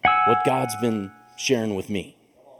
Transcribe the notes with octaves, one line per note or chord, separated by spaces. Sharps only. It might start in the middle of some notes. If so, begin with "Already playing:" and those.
F#5 G#5 E6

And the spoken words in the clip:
what God's been sharing with me,